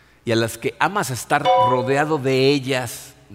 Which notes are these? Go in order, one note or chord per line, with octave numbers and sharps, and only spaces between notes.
C5 F#5 B5